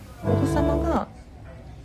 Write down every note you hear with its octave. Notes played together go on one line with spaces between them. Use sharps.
G2 D3 E4
C#2